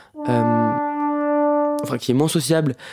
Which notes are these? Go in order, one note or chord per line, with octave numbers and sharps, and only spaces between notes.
D4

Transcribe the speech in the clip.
Euh, enfin, qui est moins sociable